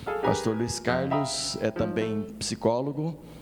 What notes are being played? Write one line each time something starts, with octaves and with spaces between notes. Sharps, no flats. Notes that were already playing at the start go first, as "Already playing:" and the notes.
G#4 A4 F5 F6
G4 G#4 A#4 B4 G#5 A#5
F2
E5 F5 G5 A#5 B5 D#6
D#3 F3
A3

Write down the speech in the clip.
Pastor Luiz Carlos é também psicólogo,